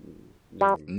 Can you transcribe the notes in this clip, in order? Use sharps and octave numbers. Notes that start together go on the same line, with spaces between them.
G3